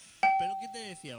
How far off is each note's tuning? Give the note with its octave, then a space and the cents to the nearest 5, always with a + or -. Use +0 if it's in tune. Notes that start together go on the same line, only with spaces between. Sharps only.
G5 -20